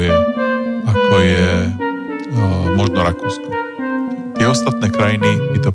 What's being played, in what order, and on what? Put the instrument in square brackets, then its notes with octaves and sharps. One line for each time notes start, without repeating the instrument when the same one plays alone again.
[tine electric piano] A3 [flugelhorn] D5
[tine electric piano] A#3
B3
[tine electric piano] A#3 [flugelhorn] C5
[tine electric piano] A#3
A3
[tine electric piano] G#3 [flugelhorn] B4
[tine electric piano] G3
F#3
F#3
A#3
B3
[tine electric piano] C#4 [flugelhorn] A#4
[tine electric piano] D4 [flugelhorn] A4
[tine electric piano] C#4 [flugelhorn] A#4
[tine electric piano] E4 [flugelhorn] B4
[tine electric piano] F4
C4
[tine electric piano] D4 [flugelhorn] C5
[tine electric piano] D4 [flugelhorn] B4
[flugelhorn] A#4
[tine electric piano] C4 [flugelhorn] C5
[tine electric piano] B3
[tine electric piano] A#3 [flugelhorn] D5
[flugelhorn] C#5
[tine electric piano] E3 [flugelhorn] B4
[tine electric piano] C#3
C#3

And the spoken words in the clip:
je, ako je uh, možno Rakúsko. Tie ostatné krajiny by to